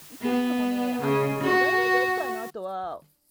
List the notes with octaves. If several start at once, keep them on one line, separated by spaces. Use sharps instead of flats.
B3
C#3
F#4